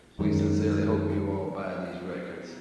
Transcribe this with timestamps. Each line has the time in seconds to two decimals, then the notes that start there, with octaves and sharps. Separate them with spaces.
0.19 F#2 D#3 G#3